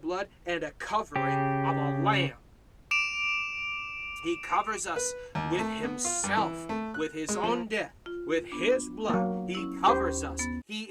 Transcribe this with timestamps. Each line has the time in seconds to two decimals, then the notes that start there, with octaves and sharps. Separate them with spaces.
1.16 C#3 G4
2.91 D6 D7 E7 F7
4.96 B4
5.35 D#2
5.58 A3
5.83 B3
6.05 F4
6.24 G2
6.37 E3
6.69 A3
6.94 F#6
7.29 G#3
7.44 F3
8.06 F4
8.52 B3 D4
9.09 F#3 A#3
9.55 C#4 E4
9.88 D#2 C#4 G4 C5 B5
10.39 B3 B5 A6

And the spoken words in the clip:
blood, and a covering of a lamb. He covers us with Himself, with His own death, with His blood. He covers us. He